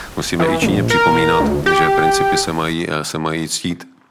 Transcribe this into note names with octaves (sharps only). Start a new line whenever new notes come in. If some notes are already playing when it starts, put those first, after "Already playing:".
E3
A#1
A#4
D2
G4